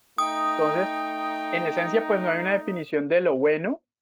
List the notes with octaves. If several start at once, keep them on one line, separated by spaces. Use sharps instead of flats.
A3 D#4 G5 D#6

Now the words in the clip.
Entonces, en esencia, pues no hay una definición de lo bueno,